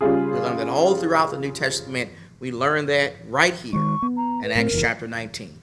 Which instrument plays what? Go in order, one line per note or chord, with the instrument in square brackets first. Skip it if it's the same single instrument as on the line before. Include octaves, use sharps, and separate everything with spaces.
[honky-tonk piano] C#3 G3 F4 G#4
[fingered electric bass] D#3 G#3 [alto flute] C#6
[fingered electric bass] B3
[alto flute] A#5
B4
[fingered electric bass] A2 A3 C4 [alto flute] A#4
[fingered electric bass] F#1 E2 B3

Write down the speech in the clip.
We learn that all throughout the New Testament. We learn that right here in Acts chapter 19.